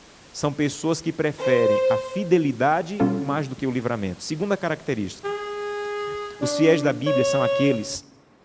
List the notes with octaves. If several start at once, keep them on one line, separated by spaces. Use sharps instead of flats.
C5
B2 G3 C#4 F4 A4
G#4
D4
C#5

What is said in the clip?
são pessoas que preferem a fidelidade mais do que o livramento. Segunda característica: os fiéis da Bíblia são aqueles